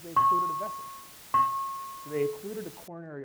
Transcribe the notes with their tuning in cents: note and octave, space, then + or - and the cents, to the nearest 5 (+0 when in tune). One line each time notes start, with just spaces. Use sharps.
C#6 -20
C#6 -30